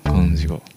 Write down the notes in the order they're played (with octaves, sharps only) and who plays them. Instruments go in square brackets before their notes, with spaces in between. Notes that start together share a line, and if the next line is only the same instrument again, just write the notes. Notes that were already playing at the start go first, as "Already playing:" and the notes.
[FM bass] D2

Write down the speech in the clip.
感じが